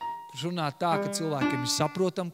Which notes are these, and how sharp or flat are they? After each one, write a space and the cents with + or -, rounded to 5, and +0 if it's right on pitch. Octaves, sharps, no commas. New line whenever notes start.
A#5 +15
G3 +35
D4 -20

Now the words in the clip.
kurš runā tā, ka cilvēkiem ir saprotami,